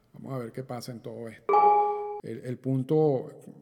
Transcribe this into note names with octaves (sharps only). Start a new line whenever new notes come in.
G#4 G#5